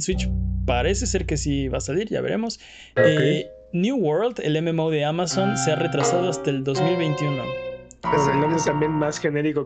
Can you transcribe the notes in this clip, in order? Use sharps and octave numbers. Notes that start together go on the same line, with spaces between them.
B1 F#2
A4 C5 D#5
C3 F5 G5
D#3 A#3 C#4 G4
B2 F#3 F4 C5
A#1 A#5 B5 C#6